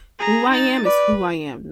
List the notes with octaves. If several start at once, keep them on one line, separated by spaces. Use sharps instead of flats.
G#4 A#5
D#4 A6
B4 D5